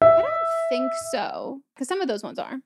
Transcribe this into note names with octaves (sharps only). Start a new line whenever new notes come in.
E5